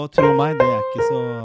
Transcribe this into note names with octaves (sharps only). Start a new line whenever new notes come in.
C5
A#4
C5
A#4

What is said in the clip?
Og tro meg, det er, ikke så,